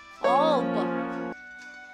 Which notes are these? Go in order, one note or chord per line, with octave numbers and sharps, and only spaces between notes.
F3 A#3 C#4 C#5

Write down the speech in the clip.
“哦不”。